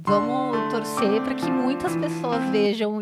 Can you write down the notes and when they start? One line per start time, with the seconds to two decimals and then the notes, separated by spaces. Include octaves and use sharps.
0.07 D3 C6
0.53 A3
0.97 C4 D6
1.42 F3
1.87 E3
2.32 C4